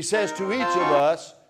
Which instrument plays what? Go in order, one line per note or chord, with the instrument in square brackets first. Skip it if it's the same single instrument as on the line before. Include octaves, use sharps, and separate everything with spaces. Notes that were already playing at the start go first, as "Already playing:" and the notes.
[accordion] D#4 A#4
C4
F4 C5 F5 A5 E6
C#4 D#4 F4 F#4 F5 C#6